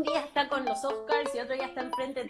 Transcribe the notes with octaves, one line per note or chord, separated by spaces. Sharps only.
D5
D#4
D4
G5
A3
A#4
C#5
F4
E4
B5